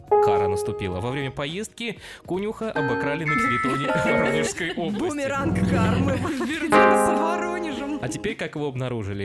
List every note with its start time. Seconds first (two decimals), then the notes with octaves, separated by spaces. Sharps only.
0.11 G#4
2.75 C#4 A#4 A5 G6
3.26 E6 A6 C7 C#7
3.40 E6 B6
3.88 C5 D#5 A5 F6
4.07 A#3 A#4 C#5 A#6 C#7
4.32 G#4 A#4
5.34 A#1 G2 A#2 C#3 E3 F#3
6.72 G#3 C4 G4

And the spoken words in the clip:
кара наступила. Во время поездки конюха обокрали на территории Воронежской области. Бумеранг кармы где-то под Воронежем. А теперь как его обнаружили?